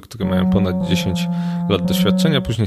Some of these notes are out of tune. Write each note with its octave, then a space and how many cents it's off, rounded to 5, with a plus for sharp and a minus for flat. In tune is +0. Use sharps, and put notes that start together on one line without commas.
F#3 +5
F3 -15
F#3 +0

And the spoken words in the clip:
które mają ponad 10 lat doświadczenia, później